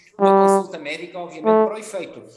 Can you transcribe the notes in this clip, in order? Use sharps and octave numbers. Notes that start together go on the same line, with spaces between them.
G3
A3